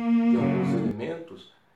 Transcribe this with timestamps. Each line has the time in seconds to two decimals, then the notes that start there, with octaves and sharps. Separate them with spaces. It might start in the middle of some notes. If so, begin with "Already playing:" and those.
Already playing: A#3
0.37 F#2 C#3 F#3